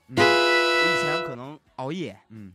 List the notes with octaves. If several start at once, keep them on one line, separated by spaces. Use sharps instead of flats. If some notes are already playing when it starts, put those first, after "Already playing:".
F4 G#4 B4 E5